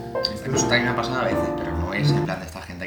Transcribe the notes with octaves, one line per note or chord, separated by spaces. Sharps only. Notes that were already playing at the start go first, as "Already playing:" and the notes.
Already playing: C2 A#2 F3
C5
C2 A#2 F3
E2 D3 F3 D5
D3 F3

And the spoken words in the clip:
Eso también me ha pasado a veces, pero no es en plan de esta gente